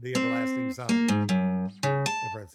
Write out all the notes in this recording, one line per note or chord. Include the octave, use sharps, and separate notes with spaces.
C4
A#3
G#2
F#2
C#3
A5